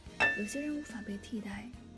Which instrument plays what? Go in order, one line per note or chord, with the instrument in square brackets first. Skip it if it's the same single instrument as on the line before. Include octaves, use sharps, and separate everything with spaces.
[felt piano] A6 E7